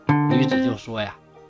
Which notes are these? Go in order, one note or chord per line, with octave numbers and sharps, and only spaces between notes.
D3
C4
C4